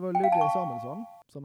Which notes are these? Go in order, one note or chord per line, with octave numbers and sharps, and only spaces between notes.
G5
F5
A5
C#6